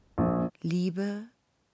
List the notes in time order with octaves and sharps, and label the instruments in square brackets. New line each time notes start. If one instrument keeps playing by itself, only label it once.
[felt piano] A#1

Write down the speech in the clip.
Liebe